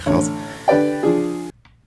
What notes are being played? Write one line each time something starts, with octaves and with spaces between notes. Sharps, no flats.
A1 D3 C#5
D3 G4 B4 D5 G5
F3 D4 G#4